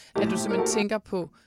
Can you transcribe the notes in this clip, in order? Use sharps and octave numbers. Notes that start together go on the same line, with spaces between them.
A#1 A2 A3 G4
A#4
F#4 A4